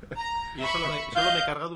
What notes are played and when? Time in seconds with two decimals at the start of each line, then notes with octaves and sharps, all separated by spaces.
0.16 A#5
0.61 E5 B5 C#6
1.16 D#5 F5 G6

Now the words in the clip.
Y yo solo me, solo me he cargado